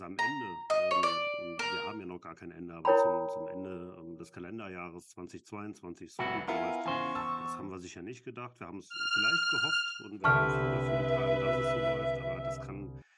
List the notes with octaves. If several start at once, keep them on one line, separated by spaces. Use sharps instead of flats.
A#5
D#5
C#5
D5
A#4
E4 A#4 C#5 G5 A#5 B5
F1 C2 E4 F#4 B5
B3 E4 F4 A#4 G#5
E2 C#3 C5 G#5 C#6
A5 E6
F6
C2 D3 G4 B4 E5 A5 C#6 F6